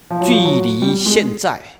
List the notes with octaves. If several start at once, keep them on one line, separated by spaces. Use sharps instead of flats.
F3
F#3
F3
F#3
G3
G#3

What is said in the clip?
距离现在